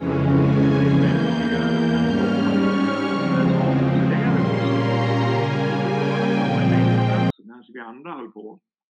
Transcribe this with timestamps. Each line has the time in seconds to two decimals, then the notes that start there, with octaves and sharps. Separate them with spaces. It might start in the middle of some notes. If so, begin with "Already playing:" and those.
Already playing: F2 C#3 E3 G#3 C#4
0.35 G#5
0.90 E2 E3 A#3 G6
1.99 G#2 G3 C#4 F6
2.54 C#6
3.08 E2 C#3 F3 G#3 C4
4.17 A#2 G3 A#3 C#4 C6
4.72 A#5
5.26 C#3 G3 A#3 G#5
5.81 G5
6.34 A#2 F3 G#3 C4